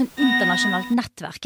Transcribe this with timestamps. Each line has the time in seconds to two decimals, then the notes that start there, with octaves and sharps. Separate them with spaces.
0.19 B3 A#6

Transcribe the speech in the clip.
sånn internasjonalt nettverk,